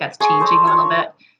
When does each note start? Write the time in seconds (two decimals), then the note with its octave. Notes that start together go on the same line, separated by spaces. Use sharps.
0.20 G#4 D#5 C#6
0.40 A4 C5 D5 A#5
0.65 F4 C#5 C#6